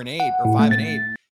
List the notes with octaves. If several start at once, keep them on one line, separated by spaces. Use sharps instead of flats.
F#5
A2
A3
A6